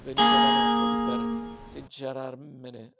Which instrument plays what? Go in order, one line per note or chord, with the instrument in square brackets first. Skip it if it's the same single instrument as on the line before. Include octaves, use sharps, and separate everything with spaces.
[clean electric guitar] A#3 G#4